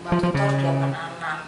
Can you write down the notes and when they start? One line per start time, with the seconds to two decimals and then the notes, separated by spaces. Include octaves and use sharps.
0.12 F3
0.23 F3
0.34 C#3